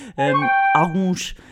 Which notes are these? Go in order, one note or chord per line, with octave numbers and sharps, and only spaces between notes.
G#5
C5
C#6
G5